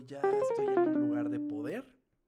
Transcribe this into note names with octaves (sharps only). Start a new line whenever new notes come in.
G4
G#4
C5
A#4
G#4
G4
F4
D#4
D4